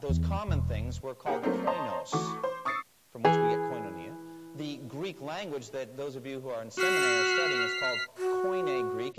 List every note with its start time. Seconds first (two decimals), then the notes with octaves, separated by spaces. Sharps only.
0.09 E2
0.48 E1
1.26 A#3 G4 G#4 F#5
1.42 F#3 A3 A#3 C4 D4
1.67 C5 C#5 D#5 A5 A#5 C6
2.12 E3 A3 F#4 C#6 D6
2.43 C5
2.65 C#6 D#6 E6 A6 C7 C#7
3.25 E3 G#4
6.78 F#4 F6 B6 C7
8.17 F#4